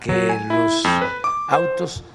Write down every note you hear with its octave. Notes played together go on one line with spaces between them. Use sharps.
F#3
G#5
E4
F2
B4
D6
C5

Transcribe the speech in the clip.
que los autos